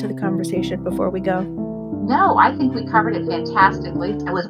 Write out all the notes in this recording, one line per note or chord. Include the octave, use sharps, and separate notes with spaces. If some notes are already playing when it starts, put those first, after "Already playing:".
Already playing: C3
E3
C2
C2
E3
A3
G2
G2
C3
E3
A#3
D2
D3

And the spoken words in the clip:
to the conversation before we go? No, I think we covered it fantastically. It was